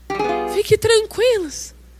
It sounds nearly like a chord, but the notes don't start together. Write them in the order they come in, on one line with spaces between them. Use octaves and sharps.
G4 G3 G#4 B3 F4